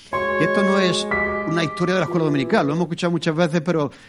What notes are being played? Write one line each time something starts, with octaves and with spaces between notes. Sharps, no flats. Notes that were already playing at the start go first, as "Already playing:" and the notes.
G#3 F#4 C#5 C6
G4 B6
E3 F4